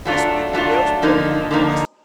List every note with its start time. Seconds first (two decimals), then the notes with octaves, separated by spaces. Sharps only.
0.05 F#3 A3 D4 F4
0.53 F#3 A3 D4 F4
1.02 D3 F3 A#3 D#4
1.51 D3 F3 A#3 D#4